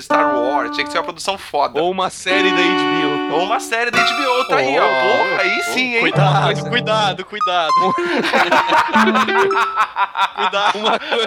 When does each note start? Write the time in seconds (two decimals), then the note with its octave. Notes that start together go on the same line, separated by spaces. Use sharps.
0.10 D4
2.28 D4 F#4
3.93 F#4 F5 D6 E6
4.80 C5
5.38 F5
6.11 F#1 D3 D5 E5 G5 D6
7.41 D#6
7.69 C6
7.98 F4
8.55 A#5
8.95 A3
9.28 G4
9.51 E6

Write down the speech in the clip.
Star Wars. Tinha que ser uma produção foda. Ou, Ou uma série da HBO. uma série da HBO, tá aí, ó. Oh, Porra, aí sim, hein? Cuidado, cuidado, cuidado. uma,